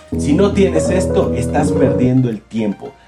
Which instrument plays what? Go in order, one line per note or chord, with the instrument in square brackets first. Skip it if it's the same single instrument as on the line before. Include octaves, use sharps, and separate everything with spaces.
[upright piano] E2 B2
E2 B2
C#5
E2 B2 D5
C#5
B4
E2 B2
F#2 D3 F3
A#4
B4
C#5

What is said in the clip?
Si no tienes esto, estás perdiendo el tiempo.